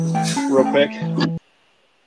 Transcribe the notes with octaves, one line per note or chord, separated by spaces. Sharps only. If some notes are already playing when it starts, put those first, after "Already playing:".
Already playing: E3
A3 G5
C#4 A5
A3 A5
G5
A5
A3
E3